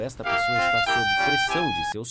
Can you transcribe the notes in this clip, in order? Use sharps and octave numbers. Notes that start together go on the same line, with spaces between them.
A#3 E4 G4 F5
C4 F4
A#3 E4 G4 G5
G3 C#4 F4
C4 E4 G4 G#5